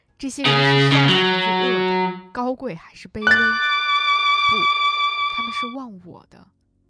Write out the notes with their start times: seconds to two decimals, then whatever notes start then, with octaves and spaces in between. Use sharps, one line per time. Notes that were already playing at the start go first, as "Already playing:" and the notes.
0.46 C#3 G#4
0.92 C#3
1.09 F#3
3.27 D6 F#6 A6